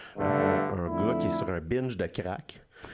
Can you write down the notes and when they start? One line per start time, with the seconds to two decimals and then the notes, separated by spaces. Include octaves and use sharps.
0.16 G2 D3 A3
0.87 F2 D3 A3 E4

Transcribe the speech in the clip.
euh, un gars qui est sur un binge de crack,